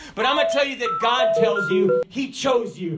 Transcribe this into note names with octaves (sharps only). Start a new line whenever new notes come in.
C6
E5
G7
F7
E6
C#6
E5
A#4
F6
F#4
B4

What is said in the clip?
But I'm going to tell you that God tells you He chose you.